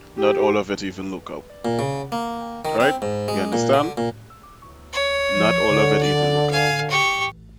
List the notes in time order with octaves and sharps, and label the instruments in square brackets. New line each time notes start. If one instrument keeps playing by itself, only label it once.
[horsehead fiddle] G4
[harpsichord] A#2
C#3
A#3
D#3
C4
G#2
G#3
A#2
D3
A#2
[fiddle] C#5
[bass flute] F3
D3
[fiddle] D5
F5 G#5
G4 C#6